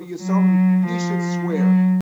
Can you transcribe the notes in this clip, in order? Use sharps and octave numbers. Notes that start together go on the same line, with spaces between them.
F#3
F3
F#3